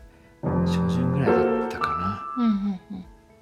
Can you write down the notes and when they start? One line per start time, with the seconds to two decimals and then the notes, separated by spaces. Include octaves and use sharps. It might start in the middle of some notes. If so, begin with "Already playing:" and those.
0.43 F1 F2
1.26 A#3 F4 F#4 A4 A#4 C5
1.81 D6 E6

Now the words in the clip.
初旬ぐらいだったかな。うんうんうん